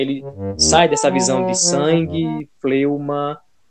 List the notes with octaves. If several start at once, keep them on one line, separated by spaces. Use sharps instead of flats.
C#3
G2
D#2
A4
F#3
F#3
F3
D#3
F2
A#3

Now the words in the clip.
ele sai dessa visão de sangue, fleuma,